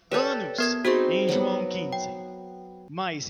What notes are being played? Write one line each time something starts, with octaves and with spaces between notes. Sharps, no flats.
G4 A4 B4 C#5 D5
B3 A#4 G#6
C4 D#4 F#4 G#4 C6
F#3 B3
G5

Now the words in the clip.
anos em João 15, mas